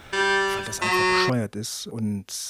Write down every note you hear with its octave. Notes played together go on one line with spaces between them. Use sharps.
G3
F#3